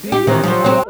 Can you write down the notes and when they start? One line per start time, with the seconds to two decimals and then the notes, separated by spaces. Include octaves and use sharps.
0.12 G4
0.27 D#3 E3 C4
0.43 F3 F#3
0.64 F#3 C4